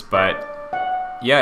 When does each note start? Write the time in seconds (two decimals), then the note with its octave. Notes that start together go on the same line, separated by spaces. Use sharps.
0.14 D5
0.73 F#5